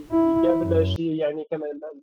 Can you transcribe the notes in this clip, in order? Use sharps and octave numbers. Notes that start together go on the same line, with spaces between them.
E4
F#2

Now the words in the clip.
يقابل الشيء يعني كما